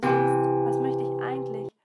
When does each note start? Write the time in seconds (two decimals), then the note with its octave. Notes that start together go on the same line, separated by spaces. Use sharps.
0.03 C3 E3